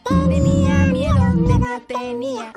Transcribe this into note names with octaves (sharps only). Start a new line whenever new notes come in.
E2 F3 G3 D4
F1 F#2 C3 E3
E1 F#2
E3
B1 G2 D3